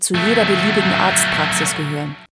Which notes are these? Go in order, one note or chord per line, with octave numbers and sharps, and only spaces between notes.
F#3 A3